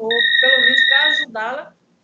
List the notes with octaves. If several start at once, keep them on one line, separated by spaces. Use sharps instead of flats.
A#6